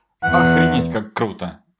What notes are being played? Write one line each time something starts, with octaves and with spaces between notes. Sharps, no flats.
E2 F#5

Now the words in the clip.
охренеть как круто.